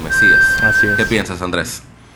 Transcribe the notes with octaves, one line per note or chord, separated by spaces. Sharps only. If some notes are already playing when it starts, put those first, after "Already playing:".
G6